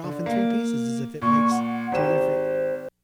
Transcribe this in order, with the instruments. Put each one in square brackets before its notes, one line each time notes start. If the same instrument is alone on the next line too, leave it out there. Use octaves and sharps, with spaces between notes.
[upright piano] D3
A#3
[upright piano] A#2 [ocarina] C#6
[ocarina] F#5
[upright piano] G#1 G4 E7 [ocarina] C5